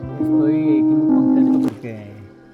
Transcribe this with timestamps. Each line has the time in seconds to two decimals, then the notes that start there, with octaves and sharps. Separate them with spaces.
0.20 D#4
0.65 D#4
1.09 C4